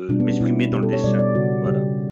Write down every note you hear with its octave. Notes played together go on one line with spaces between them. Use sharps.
B2 G3 D4
B3
C#4
B2 G3 E4
B2 G3 G4
A4
C#5
B2 G3 D5
D5
C#3 G3 F#4
C#3 G3 G4